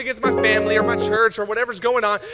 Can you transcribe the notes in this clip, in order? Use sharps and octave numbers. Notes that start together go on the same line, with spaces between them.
F#2 F#3 C#4 G#4
C#5
D#5
D#5
F#2 F#3 C#4 G#4
G#4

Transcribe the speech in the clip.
against my family or my church or whatever's going on.